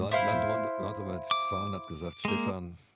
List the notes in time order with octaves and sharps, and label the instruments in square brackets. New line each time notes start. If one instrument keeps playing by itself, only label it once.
[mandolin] E4 C5 F5
[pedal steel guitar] D6
G#3 A#3